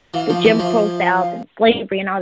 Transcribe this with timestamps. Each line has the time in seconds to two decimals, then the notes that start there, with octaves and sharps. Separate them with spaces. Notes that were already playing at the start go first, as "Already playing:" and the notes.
0.14 E3 F5
0.30 F3
0.44 E3 E5
0.59 F3
1.05 G#5
1.20 F5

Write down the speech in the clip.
the Jim Crow South and slavery and all.